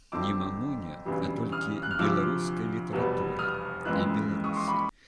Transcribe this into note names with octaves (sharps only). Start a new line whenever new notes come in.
F2 D3 F#3 A3 C4 D6 E6
E1 D2 C#3 E3 G3
D#6 F6
F#6
F6
D2 C3 F3 D6 E6
F1 E2 B2 G3 B3
D#6 F6
F#1 F2 C#3 E3 G#3 E6 F#6
C#6 D#6
C6 D6
B5 C#6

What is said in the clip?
ні мамоне, а толькі беларускай літаратурай і беларусі.